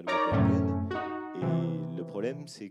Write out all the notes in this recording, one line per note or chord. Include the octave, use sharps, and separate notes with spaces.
D#4 A#4 C#5 D5 A#5
F#2 A2 C3 A3 C#4
D#4 F#4
C3 E3